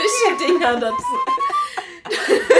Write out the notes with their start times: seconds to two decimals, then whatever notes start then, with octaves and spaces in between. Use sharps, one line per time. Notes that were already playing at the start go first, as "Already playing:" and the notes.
Already playing: C#6
0.90 C6
1.03 B5
1.15 C6
1.27 C6
1.40 C#6
1.52 D6